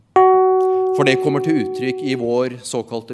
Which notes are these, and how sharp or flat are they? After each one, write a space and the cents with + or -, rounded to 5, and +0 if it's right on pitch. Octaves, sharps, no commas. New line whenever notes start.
F#4 +20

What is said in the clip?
For det kommer til uttrykk i vår såkalte